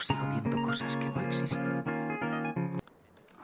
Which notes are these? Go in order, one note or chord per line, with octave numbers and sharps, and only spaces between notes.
C#3 G#3 F4 A#5
C#3 A#3
A#5
F5
C#3 A#3 F4 C#5
C#3 F3 A#3 C#4 F4
C#3 F3 A#3 C#4 F4
D#3 A#3 C#4 F4
G#4
D#3 A#3 C#4 F4 A#4
D#5
G#5
C#3 F3